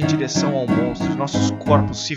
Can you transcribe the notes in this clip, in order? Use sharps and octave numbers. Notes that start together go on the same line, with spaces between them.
D#3 F#3 C#4 E4
D#3 F#3 C#4 E4
D#3 F#3 C#4 E4
D#3 F#3 C#4 E4
G#2 E3 C4 D#4
G#2 E3 C4 D#4